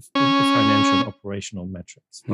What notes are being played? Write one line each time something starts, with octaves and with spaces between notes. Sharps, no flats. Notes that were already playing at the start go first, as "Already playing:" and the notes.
C#4